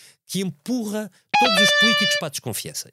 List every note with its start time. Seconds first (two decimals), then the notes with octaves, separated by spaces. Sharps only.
1.35 G#5
1.46 E5
1.58 D5
1.69 D5